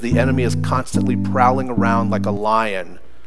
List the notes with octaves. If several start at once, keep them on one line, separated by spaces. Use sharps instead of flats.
G2 D#3 B3
G#2 G3 B3 D4
G#2 G3 B3 D4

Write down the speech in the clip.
the enemy is constantly prowling around like a lion,